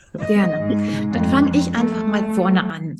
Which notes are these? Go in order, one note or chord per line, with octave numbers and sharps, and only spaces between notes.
D#5
G#2
F2
A3